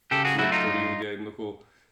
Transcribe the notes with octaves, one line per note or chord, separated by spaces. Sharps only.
C#3 G4 A4
F#4 G#4
F#3 A3 E4 F#4
D#4 F4
G2